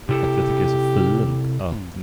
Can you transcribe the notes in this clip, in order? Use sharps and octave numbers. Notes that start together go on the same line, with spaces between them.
C3 E4 G4 A4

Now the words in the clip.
att jag tycker det är så fint att Mm.